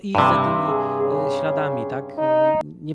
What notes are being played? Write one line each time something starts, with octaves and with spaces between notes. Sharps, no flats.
G2 C3
G#4
C#3
D#4